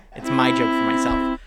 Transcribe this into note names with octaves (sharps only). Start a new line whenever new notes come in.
C4 E4